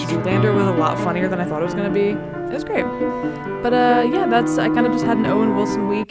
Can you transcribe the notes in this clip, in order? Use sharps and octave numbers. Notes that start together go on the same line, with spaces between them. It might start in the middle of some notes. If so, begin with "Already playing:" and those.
Already playing: B2 D4
G#3
B2
B2
D4
G#3
D3
D3
F3
D3
D3
F4
D3
B3
B3
D3
G3
D#3
B3
F4
D#3
D#3
B3
C3
C3
C3
G3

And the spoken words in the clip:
true. Was a lot funnier than I thought it was gonna be. It was great. But uh, yeah, that's I kind of just had an Owen Wilson week,